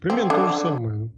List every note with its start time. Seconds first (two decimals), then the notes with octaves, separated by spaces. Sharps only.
0.10 C4
0.30 D3 D4